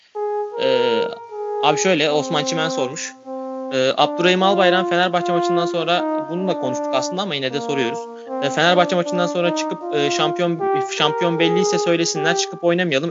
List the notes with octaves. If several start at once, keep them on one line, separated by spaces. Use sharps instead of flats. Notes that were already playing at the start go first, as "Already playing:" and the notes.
G#4
A#4
G#4
C4
C4
D4
F4
F4
D#4
D4
A#3
C4
D4
D4
D#4
F4
G4
A#4
G#4
G4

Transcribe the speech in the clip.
Ee, abi şöyle Osman Çimen sormuş. E, Abdurrahim Albayrak Fenerbahçe maçından sonra bunu da konuştuk aslında ama yine de soruyoruz. E, Fenerbahçe maçından sonra çıkıp e, şampiyon şampiyon belliyse söylesinler çıkıp oynamayalım.